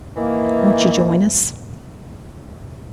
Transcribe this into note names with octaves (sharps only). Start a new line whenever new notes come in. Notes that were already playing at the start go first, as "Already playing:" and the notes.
D#3 E3 A#3